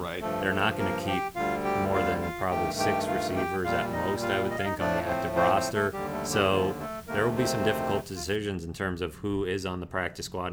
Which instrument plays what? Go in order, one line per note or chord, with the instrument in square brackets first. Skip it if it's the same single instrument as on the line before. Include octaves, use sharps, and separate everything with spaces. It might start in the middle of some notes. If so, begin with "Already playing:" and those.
[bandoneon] G2 F3 A3 A4
A3 A4
A#3 A#4
G4 G5
D2 D3 G3 F4 F5
G4 G5
F4 F5
F4 F5
G2 D#3 A3 G4 G5
G4 G5
F4 F5
G4 G5
A#2 G3 F4 F5
D#4 D#5
F4 F5
D#5
F5
D#4 D#5
A2 F3 A3 D4 D5
C4 C5
C4 C5
C4 C5
A3 A4
D#2 D3 G3 G4
A3 A4
G3 G4
F3 F4
A3 A4
D2 C3 D#3 A3 A#3 A#4
C4 C5
F4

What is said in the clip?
Right. They're not going to keep more than probably six receivers at most, I would think, on the active roster. So there will be some difficult decisions in terms of who is on the practice squad